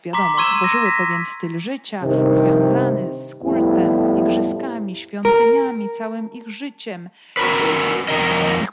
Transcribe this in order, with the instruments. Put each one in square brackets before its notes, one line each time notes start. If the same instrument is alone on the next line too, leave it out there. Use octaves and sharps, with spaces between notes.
[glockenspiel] A#5 C6 D6 B6
C6 C#6 E6 G#6 D#7 E7
A#6
A#6 B6
[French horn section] G2 C3 D#3
F2 A2 G3 B3 E4 G4
[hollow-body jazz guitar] A#4
[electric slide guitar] F#4 A#4 B4
F2 G3 A#4 D#5